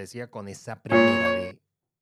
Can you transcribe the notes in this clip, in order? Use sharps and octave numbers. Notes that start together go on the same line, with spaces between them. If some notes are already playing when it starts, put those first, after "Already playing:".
A#2 C#5